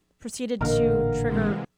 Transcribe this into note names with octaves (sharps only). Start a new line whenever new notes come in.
A1 A#2 D3 A#4 F5 F#5
C3 E3 G#3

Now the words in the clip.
proceeded to trigger